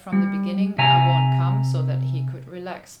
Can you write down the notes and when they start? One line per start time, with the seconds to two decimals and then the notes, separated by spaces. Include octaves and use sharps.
0.12 G3
0.78 C3 E5 G#5 A#5